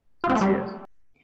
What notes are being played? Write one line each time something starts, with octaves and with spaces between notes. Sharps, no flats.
F4
C4
A3
G3